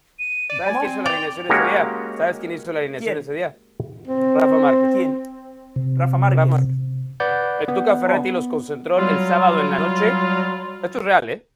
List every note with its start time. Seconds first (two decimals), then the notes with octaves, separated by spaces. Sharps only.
0.19 D#7
0.50 D5
0.66 G#5
0.85 C4
1.06 D5 G5 F7
1.49 G#3 A#3 C#4 F#4 G4
4.07 C4
5.76 C3
7.20 B4 D5 F#5 G6
7.68 B3
8.97 F#3 G3 F4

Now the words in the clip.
¿Sabes quién hizo la alineación ese día? ¿Sabes quién hizo la alineación ese día? Rafa Márquez. ¿Quién? Rafa Márquez. El Tuca Ferretti oh. los concentró el sábado en la noche. Esto es real, ¿eh?